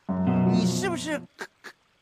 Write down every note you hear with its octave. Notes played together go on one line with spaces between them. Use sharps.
F#2
F#2 B2
F3